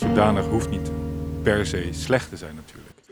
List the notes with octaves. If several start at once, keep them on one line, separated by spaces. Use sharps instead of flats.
G1 D#2 C#3 A#3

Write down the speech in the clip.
zodanig hoeft niet per se slecht te zijn natuurlijk.